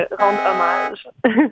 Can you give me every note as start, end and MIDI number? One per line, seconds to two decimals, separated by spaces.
0.19 0.87 60
0.19 0.87 68
0.19 0.87 75
0.19 0.87 76
0.19 0.87 78
0.19 0.87 80